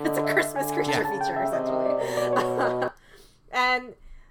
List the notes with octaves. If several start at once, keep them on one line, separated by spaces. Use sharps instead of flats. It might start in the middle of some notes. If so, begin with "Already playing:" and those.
Already playing: D3
D#5
E5
D3 G#5
A5
C#3 A5
G5
E5
C3 D#5
D#5
D5
B2 A#4
D5
C#5
D#5